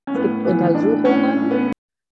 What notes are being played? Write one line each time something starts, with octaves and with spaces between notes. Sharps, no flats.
C#4
A2 B3
E3 B3
A2 D4
A2 C#4
A2
B3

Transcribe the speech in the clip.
Es gibt mhm. Untersuchungen,